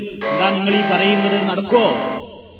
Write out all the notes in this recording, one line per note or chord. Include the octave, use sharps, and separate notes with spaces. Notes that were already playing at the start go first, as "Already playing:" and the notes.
G#2 C#5
E3 G4
D2 C3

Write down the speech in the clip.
എന്താ നിങ്ങൾ ഈ പറയുന്നത്? നടക്കോ?